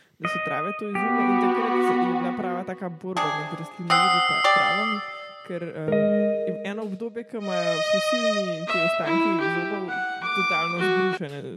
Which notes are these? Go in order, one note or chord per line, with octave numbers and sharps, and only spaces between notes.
D#5
B3 F#4 G4
C3 D4 G#4
C4 F#5 D#6 E6 C7
G4 D5
G#3 A#4 D#5
D#5
E5
E4
G4
F#5
D6
F#4